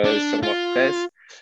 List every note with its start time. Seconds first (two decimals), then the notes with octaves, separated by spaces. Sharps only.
0.05 D4
0.43 F4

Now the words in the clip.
sur WordPress.